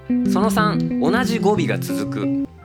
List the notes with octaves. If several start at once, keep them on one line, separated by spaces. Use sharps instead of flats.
B3
G3
G3
E3
B3
B3
G3
F3
G#3
C3
F3
C#4
C3
C#4